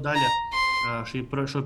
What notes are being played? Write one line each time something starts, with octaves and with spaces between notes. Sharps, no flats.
A#5
C6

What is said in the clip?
daļa šī, šo